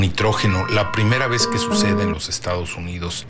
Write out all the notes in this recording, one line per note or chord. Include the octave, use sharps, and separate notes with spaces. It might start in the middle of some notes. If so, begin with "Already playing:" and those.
C6
F6 A#6 C#7 E7
B5
D6 G6 A#6
A#3 B5
G#3 D6 F#6